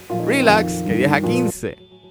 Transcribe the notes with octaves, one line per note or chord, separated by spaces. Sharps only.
A#2 F3 F4
D#4
A#3
C4
F2 D#3 F4
G2 D#3
A#2 F3